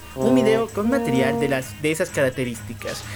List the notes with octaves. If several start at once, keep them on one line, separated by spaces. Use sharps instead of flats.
C3
A#3